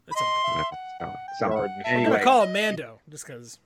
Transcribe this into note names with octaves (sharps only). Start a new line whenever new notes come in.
B5
D#5 C6
E5
F#5
F#5
G5
E5
F#5
E5 A5
F#5
D#5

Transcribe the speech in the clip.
It's something like that. Uh, something. Anyway, We're gonna call him Mando just because.